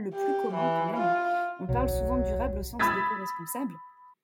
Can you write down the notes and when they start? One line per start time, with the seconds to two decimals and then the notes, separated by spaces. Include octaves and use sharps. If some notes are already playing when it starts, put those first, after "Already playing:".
0.14 G4
0.55 E3
0.97 F4
1.69 D1 B1 F#3
2.79 B5 D#6 E6 G#6 A6 B6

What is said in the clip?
le plus commun quand même. Hein. On parle souvent durable au sens d'éco-responsable.